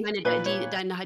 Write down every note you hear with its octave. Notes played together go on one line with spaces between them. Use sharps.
A#2 B4
C#5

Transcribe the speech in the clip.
meine die deine